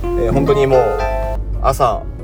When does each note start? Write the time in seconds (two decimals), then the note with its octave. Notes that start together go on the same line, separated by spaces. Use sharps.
0.04 F4
0.31 D#3 F3 A#3 C#4 D4
0.46 D#5 C6
0.71 G#4 A4 F5 F#5 A5 D#6
0.99 C5 E5 G5 A5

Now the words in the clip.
えー、本当にもう朝